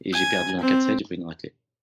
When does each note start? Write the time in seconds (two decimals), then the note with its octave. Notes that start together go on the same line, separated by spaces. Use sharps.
0.13 G#5
0.61 C4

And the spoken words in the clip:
Et j'ai perdu en 4-7, j'ai pris une raclée.